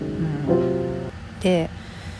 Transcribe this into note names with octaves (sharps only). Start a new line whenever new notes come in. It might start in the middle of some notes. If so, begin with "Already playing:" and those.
Already playing: F#1 F#2 D#3 G#3
C3 F#3 C4 F4